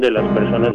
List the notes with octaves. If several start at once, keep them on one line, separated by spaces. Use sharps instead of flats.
C2 C3 F3 G#3
A#2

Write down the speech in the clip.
de las personas